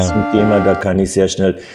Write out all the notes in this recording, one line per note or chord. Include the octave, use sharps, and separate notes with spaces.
D4 F5
G4